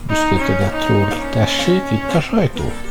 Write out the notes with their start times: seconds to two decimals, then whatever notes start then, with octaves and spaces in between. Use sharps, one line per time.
0.09 D#4
0.40 C#4
0.72 D#4
1.19 C#4